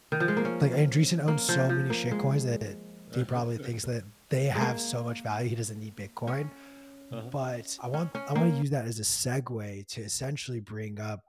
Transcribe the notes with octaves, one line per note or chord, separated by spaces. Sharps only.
D#3
F3
G#3
A#3
C#4
A#3
F3
F3
A#3
G#3
G#3
A#3
C#4
C#4
C#4
A#3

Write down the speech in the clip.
like Andreessen owns so many shit coins that he probably thinks that they have so much value he doesn't need Bitcoin. Uh-huh. But I want I want to use that as a segue to essentially bring up